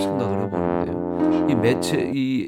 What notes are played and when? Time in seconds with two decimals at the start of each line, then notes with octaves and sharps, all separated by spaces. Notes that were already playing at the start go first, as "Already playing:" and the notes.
Already playing: G2 D4
0.52 F2
0.86 F2
1.20 D#4